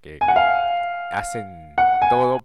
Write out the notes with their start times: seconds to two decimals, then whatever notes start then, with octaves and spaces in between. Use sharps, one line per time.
0.21 G#5
0.28 F#5
0.36 F5
1.78 F#5
2.02 G#5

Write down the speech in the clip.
que, hacen todo